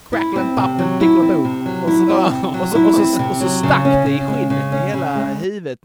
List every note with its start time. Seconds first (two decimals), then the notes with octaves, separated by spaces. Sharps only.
0.13 E4
0.36 C4
0.57 C3
0.79 F#3
1.01 E4
1.22 C4
1.45 C3
1.66 F#3
1.87 E4
2.09 C4
2.31 C3
2.54 F#3
2.75 E4
2.97 C4
3.19 C3
3.40 F#3
3.63 C#3
3.85 C#4
4.06 C#3
4.28 G#3
4.50 C#3
4.72 C#4
4.94 C#3
5.15 G#3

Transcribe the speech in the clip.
crackle and pop and dicklaboo. Och så, bara, Oh. och, så, och, så, och så stack det i skinnet i hela huvudet,